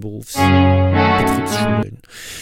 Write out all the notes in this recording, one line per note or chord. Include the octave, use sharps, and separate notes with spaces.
F#2 C#3 F#3 C#4 G#4
D#3 A3 C#4 F#4 A4
A2 G#3